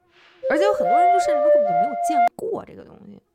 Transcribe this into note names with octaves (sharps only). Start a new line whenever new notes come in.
C5
D5
C5
D5
F5
D5
F5
F5